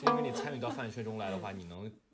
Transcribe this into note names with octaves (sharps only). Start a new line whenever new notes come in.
A#3 B3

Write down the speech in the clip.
就因。为你参与到饭圈中来的话，你能